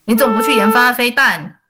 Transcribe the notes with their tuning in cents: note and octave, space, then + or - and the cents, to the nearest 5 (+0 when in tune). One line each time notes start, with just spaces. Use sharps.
A4 +15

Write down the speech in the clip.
你怎么不去研发飞弹？